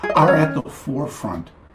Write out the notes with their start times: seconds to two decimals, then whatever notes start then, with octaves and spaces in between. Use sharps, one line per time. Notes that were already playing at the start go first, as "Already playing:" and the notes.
0.03 G#4
0.09 D#5
0.16 C#5
0.22 B4
0.28 C#4